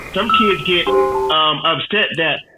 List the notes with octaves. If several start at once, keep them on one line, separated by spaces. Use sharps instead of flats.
E6
D4 G4 C5 C6
A5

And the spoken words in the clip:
some kids get um, upset that